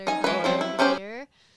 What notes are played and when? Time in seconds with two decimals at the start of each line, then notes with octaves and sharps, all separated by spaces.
0.07 D#4 G#5
0.24 G#3 B4
0.44 F3 F#3 C4
0.61 E4
0.79 B3 C#4 G4 A#4 C5